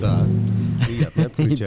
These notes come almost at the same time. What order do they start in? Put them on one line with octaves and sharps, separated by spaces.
A2 D#3 A#3 F#3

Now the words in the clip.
да, да будет приятное открытие.